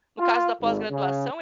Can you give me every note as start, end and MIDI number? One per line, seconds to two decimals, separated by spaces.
0.18 0.46 65
0.60 0.81 32
0.89 1.25 49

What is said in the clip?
No caso da pós-graduação,